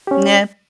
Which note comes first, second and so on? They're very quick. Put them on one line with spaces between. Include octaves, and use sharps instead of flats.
G4 C#4 C#5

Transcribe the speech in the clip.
né?